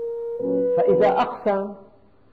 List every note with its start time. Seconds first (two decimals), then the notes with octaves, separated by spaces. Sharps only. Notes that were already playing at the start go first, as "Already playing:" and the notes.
Already playing: A#4
0.40 A#2 F#3 C#4 B4
0.89 E2 C#3 F#3 A#3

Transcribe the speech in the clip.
فإذا أقسم